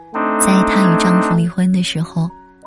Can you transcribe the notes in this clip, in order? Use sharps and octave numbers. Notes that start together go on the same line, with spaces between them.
A3 C4 D4 D#4